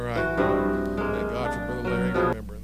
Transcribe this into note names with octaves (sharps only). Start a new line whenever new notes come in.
E3 F#4
G2 C4 E4 D#5
G#3 A#3
D4
F#3 A#4
B2 F3 B3 G#4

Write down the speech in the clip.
right. Thank God for Brother Larry remembering